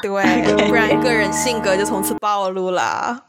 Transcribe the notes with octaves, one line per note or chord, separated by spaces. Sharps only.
D#2
G#3
D#2
D#2